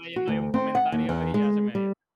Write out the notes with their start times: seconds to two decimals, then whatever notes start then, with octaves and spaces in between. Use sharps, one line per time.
0.16 F#4
0.28 D2
0.54 C4
0.75 F#5
0.92 D#2
1.09 E2
1.34 G#3
1.75 G3